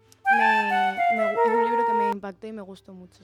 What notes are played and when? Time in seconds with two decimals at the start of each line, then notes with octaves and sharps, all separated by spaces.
0.25 G5
0.33 G#5
0.41 A5
0.70 F#5
0.98 F5
1.17 E5
1.36 A#4
1.48 A4
1.55 A#4